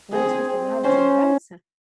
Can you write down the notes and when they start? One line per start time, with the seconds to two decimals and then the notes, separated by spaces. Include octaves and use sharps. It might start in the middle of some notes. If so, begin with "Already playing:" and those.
0.13 C4 G#4
0.49 C4
0.84 C#4 C5